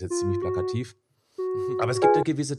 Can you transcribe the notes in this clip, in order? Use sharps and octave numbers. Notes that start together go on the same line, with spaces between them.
F4
F#4
F#4
F#4
F4 G#4 B4 D5 G#5